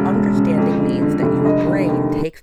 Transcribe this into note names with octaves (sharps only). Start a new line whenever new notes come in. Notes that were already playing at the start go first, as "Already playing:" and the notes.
Already playing: E1 C#3
E1
C#3
F2
D3
D3
F1
D3 D#5
D#2
D#2